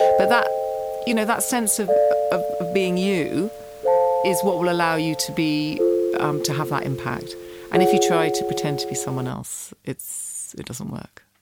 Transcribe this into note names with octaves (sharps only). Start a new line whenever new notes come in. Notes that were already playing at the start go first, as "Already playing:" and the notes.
Already playing: A4 C5 D#5 G5
A4 D5 F5
A4 C5 F5 A5
F4 A4 C5
F4 G#4 C#5 F#5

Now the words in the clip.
But that you know that sense of, of, of being you is what will allow you to be um, to have that impact. And if you try to pretend to be someone else, it's it doesn't work,